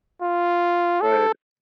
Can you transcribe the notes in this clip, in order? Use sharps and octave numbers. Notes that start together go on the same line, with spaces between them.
F4
A4